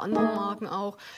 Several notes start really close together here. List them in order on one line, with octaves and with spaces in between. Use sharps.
D#4 G#4 A3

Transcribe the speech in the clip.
anderen Marken auch.